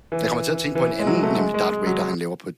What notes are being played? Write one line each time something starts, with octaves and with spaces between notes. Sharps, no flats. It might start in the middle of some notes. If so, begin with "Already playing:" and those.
E3
E3
E3
G#3
F#3
A3
F#3
G#3
G#3
G#3
F#3